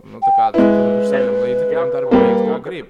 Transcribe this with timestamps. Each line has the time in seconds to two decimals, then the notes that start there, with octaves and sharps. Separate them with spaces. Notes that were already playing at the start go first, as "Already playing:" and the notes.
0.22 G5
0.54 G#3 E4 B4
2.11 G3 A#3